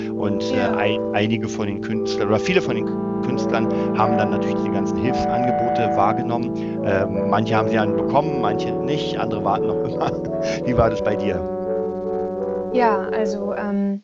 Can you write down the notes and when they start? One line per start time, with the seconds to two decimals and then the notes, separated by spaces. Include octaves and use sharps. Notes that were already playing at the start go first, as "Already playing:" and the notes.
Already playing: A2 G3
0.15 B4 D5
1.90 G4 B4
2.60 A2 E3 G3
3.30 A4 C#5
3.64 B4 D5
3.99 D5 F#5
4.34 B4 D5
5.03 D5 F#5
5.39 A2 E3 G3
6.78 C#5 E5
7.13 B4 D5
7.48 A4 C#5
7.82 G4 B4
8.18 E2 D3 F#3 F#4 A4
9.57 A4 C#5
9.92 B4 D5
10.27 C#5 E5
10.62 B4 D5
10.97 G2 F#3
11.66 A4 C#5
12.01 F#4 A4
12.36 G4 B4
12.71 A4 C#5
13.06 A4 C#5
13.40 B4 D5